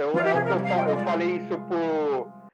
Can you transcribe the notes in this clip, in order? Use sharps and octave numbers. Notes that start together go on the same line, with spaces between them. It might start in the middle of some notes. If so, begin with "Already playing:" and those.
F3 F4
G4
C3 G#4
A#4
G3
F5
F4 G5
D#5
G#3 D5
C5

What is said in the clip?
Eu, é o que eu, eu falei isso por.